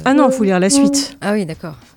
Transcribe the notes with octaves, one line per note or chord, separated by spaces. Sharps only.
C4
C#4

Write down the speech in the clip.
Ah non, il faut lire la suite. Ah oui, d'accord.